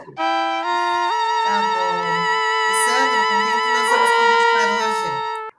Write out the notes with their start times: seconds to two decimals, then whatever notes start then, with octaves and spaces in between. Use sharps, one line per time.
0.18 E4 G5
0.65 F4 A#5
1.11 A4
2.03 B5
3.88 A#4
4.80 A4 A#5